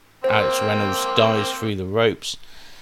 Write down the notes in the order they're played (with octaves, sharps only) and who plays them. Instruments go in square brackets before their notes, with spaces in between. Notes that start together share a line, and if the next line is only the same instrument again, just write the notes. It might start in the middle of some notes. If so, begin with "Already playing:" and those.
[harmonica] A#3 C4 [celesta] C5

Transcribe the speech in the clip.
Alex Reynolds dives through the ropes.